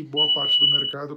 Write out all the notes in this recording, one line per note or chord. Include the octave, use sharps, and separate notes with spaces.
F#7